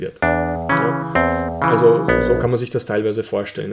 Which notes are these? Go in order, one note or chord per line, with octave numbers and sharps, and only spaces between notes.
E2 D4
C#3 E3 C#4
E2 C4
C#3 E3
A#1 B3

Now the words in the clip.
wird. Ja? Also so kann man sich das teilweise vorstellen.